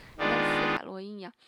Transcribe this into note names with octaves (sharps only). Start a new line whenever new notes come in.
D#3 G#3 B3 D4 F4 D5